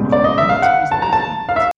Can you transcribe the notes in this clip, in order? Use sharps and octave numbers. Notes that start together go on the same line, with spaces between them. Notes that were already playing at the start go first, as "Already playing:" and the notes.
Already playing: C#2 B2 G3
D5
D#5
E5
F5
F#5
A5
A#5
A5
F5
E5